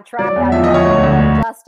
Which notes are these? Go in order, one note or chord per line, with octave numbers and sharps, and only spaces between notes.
F#3 D5
E2
F3 E5
D#5
F3
C#5
D2
D2